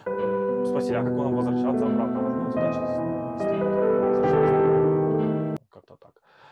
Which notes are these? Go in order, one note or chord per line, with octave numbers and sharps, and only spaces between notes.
G3 B4
B3
B2
B2
A3
C4
E3 D#5
E3
G3 D#5
B4
B3 A4
G4
D#3 G4
A4
G4
D#3
A3